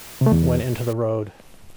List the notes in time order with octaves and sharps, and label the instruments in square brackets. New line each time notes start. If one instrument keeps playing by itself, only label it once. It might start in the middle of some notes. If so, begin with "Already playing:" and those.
[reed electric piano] C3
A3
E2